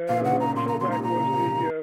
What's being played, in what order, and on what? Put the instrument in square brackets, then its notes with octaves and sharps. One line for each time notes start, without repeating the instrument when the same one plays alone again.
[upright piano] A#2 [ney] F5
[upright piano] C#3
[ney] F#5
[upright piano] C#3
[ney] A#5
[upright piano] A#2 [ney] C6
[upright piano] A#2 [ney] A#5
[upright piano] A#2 [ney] C6
[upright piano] G#2 [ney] A#5
[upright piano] C3
[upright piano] A#2 [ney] A#5
[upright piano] C#3
C3
A#2
G#2